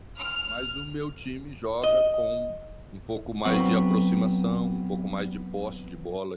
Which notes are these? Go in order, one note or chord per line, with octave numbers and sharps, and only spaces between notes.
F6
D#5
F#3 B3 C4 F#4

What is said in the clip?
Mas o meu time joga com um pouco mais de aproximação, um pouco mais de posse de bola.